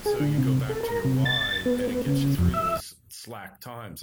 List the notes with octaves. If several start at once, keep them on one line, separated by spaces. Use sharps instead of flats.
G#4
D3
C3
A4
A#4
C3
A6
B3
B3
C#3
F2
E5